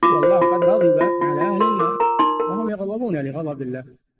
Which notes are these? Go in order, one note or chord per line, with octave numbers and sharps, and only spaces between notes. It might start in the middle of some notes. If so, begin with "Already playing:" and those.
F4 D6
C5
F4
C5
C5
F4
F4
F4
A#4 C6
A#4 D6
A#4 A#5
D#4 C6
A#4